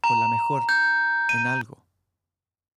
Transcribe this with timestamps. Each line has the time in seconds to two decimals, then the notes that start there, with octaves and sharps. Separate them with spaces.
0.04 A#5
0.69 G6
1.29 D#7